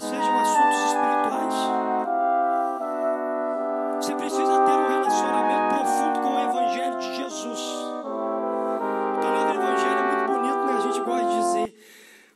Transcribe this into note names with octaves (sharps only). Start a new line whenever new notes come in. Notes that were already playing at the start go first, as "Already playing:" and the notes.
Already playing: G#3 B3 D#4
A#5
B3 D4 G4 A5
G#5
A3 C4 D#4 F#4 G5
F#5
C4 E4 G4 F5
B3 D4 F#4 E5
E5
B3 D4 G4
C4 D#4 G4
A5
G#3 B3 D#4 F#4 G#5
G#5
A#3 D4 F#4 G5
F#5
C4 F4 F5
E5
B3 D#4 G4
D5
A3 C4 E4 G4 C#5
B4
G#3 C4 D#4 G4 A#4
A#4
A3 C#4 F#4 G4
B3 E4 G4
G#4
A3 C4 F4